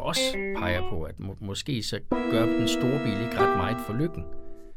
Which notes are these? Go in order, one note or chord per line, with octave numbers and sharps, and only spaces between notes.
C4
G3
A2
F#4
A#3 B3 E4 E5
G4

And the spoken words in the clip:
også peger på, at må, måske så gør den store bil ikke ret meget for lykken.